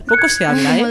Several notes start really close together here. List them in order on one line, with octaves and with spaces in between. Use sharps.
F#6 C#7 G#6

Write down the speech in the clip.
Poco se habla, Como ¿eh?